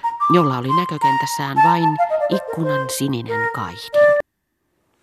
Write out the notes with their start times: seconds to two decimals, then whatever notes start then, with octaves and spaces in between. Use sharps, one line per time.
0.04 A#5
0.20 D6
0.69 C6
1.02 A#5
1.56 A5
1.66 A#5
1.82 A5
1.98 F5
2.10 D#5
2.20 D5
2.31 C5
2.48 A#4
2.63 C5
3.28 A#4
3.93 D5